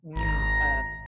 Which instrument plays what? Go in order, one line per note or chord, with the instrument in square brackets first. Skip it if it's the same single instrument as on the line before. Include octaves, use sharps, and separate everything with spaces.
[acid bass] G#1 [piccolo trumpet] A#5